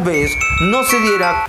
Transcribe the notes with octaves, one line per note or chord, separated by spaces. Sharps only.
C#7
D7
E6 C#7 E7
E6
E6
C#6 B6 D7
F#6
A5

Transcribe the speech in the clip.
vez no se diera